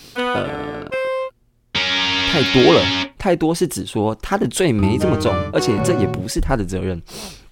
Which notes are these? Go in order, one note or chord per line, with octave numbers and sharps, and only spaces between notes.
B3
D3
C5
C#4 A#4
F2 G#2 G3 D#4 A5
D#3
D3 D5
G2 F#4
A#2 D#3 A3 C#5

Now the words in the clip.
呃太多了。”太多是指说他的罪没这么重，而且这也不是他的责任，